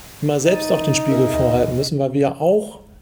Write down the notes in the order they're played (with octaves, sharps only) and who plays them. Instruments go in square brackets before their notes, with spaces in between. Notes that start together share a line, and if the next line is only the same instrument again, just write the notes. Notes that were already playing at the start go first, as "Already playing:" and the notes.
[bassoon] D#4 [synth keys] A6 D#7
[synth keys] G#4 A#4 E5
D#2 D#5